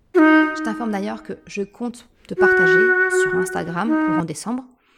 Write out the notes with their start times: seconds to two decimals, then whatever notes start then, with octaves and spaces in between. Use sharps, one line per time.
0.15 F#4
0.18 D#4
2.38 F#4
3.86 D#4